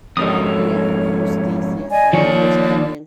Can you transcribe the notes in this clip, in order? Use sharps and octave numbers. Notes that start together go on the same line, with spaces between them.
F2 G#2 A4 A#4 C#5 D#6
D5 D#5 G#5
D#3 F3 A#3 C#5 D5